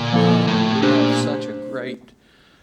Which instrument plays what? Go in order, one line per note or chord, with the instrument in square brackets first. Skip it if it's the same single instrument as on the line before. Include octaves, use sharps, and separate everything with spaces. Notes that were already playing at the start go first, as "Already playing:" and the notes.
Already playing: [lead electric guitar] A#2 [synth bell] D3
[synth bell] F3 A#3 E4 A4
[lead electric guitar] A2 [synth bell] A3
[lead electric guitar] A#2 [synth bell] D4 G4 C5